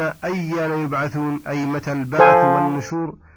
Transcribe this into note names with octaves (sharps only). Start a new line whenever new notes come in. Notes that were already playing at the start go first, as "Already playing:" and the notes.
F3 A4 C5 G#5